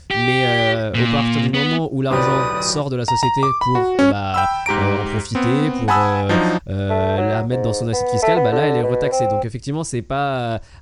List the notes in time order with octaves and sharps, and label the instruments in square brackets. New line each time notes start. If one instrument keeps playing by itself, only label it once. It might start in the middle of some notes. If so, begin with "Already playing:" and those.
[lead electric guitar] G4
A#2
B3
[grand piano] D1 B1 [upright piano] F#3 G4 C5 [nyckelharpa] B4 D5 [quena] D#6
[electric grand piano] A#5
A#5
D6
B5
F#4
C#4
G5 B5 E6
G#2 G4 A#5 D7
B3 C4
F#5 G#5 A5 B5 D#6 E6
F3 F#3 D4 D#4
[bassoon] A3
F#3
G#2
B3
A3
B3
D3
B2
C4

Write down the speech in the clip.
Mais euh, au partir du moment où l'argent sort de la société pour bah, euh, en profiter, pour euh, la mettre dans son assiette fiscale, bah là elle est retaxée. Donc effectivement, c'est pas